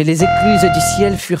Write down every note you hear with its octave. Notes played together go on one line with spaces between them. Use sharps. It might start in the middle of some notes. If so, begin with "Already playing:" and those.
E1 F5